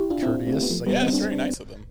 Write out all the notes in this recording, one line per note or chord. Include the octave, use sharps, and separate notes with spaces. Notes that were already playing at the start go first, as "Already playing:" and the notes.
Already playing: E4 G4
D4 F4
C4 E4
A3 C4
B3
F3 A3
G3 B3
C4
D4
C4
D4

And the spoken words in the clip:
courteous, I guess. yeah, guess. it's very nice of them.